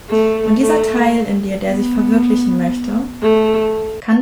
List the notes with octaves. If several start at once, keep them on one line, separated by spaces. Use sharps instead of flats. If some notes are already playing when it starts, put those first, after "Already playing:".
A3
A3
B3
A3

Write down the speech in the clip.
Und dieser Teil in dir, der sich verwirklichen möchte, kann